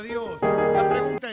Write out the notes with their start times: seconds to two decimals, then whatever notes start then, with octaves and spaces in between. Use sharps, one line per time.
0.09 A#4
0.26 A#4
0.42 D#3 G3 A#3 D#4 G#4
0.58 G#4
0.75 G4
0.91 G#4